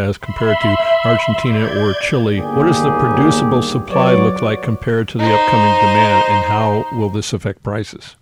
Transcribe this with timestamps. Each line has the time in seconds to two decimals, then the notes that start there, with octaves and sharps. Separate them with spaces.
0.18 E5 B5 C6
1.45 D5 G6 G#6
2.34 G1 D#2 G3 A#3 G4 G#4
3.90 F#3 F4 F#4 B4 C#5 D5
5.19 D#4 C5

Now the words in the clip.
as compared to Argentina or Chile? What does the producible supply look like compared to the upcoming demand, and how will this affect prices?